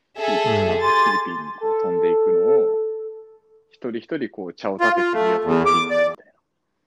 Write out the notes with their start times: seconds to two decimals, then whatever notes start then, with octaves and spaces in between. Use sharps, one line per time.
0.19 G#4 A4 E5
0.81 G4 G#5 C6 A6
1.61 A4
4.81 F4
4.96 F4
5.14 A3
5.44 E2
5.66 D6
5.90 D5